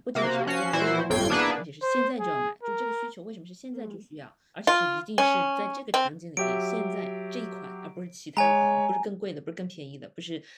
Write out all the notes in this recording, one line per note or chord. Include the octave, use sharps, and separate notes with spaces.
C3 A#3 F#4
F3 C#4 F#4 C7
A#2 E3 E4 F#4 C5
G1 F2 A2 G5 G#6 C7
A#3 B3 D4 E4 G#4 B4
C5
G#4
A#4
F4
C#4
C4
F#3 G4 E5 D7
G#3 C#5 G#5 A#5